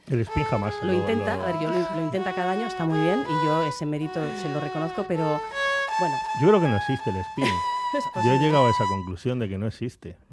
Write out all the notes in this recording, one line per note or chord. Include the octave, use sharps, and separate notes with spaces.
A4
G#4
E4
F#4
G#4
B4
F#4
A4
C#5
A5
A5
G#5
A5
B5
A5
B5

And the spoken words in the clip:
El spin jamás. Lo, intenta, a ver, yo lo, intenta cada año, está muy bien y yo ese mérito se lo reconozco, pero bueno. Yo creo que no existe el spin. Yo he llegado a esa conclusión de que no existe.